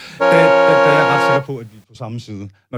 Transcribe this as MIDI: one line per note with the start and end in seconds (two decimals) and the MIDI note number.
0.20 1.36 53
0.20 1.36 61
0.20 1.36 70
0.20 1.36 73